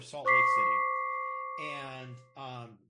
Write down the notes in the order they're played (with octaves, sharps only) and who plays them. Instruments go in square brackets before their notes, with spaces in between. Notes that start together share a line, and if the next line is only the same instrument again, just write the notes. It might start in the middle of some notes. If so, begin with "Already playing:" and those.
[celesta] C5 C#6 D6 B6 C7